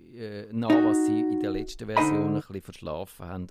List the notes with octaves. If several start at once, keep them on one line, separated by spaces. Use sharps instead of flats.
D#4 F#4
D3 D#4 C5 D#5 B5